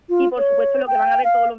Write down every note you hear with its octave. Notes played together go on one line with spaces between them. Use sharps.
F4
C#5
G5
F5